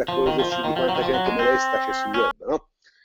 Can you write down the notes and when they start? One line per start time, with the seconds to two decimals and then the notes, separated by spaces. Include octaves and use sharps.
0.08 F3
0.27 D#3
0.39 F3
0.52 F3
0.64 D#3
0.76 F3
0.89 F#3
0.96 D#3
1.02 F3
1.14 F#3
1.26 G#3
1.39 C4
2.14 C#4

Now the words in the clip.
accorgerci di quanta gente molesta c'è sul web, no?